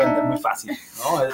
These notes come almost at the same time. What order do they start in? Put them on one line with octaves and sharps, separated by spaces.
E5 D#4 D4